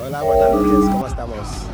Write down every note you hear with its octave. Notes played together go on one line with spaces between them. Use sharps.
A#4 C#5 D5 E5 G5
G3 D4 D#4 G#4 D6
G3 G5